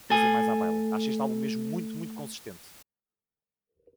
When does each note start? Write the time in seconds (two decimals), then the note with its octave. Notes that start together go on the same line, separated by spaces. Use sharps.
0.10 A3 A4 G#5